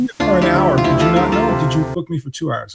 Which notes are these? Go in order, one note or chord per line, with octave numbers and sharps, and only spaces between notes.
D2 D4 F4
E4 G4
D3 F3
F4
D2 E4 G4
F4 A4
D3 F3 G4 A#4
F4 A4
C3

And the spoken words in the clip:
for an hour. Did you not know? did you book me for two hours?